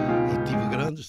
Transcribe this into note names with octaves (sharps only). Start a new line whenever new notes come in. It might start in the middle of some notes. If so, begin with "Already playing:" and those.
Already playing: C#2 B2 D#4 G4
G#3 F4
C#2
G#3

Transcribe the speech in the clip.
e tive grandes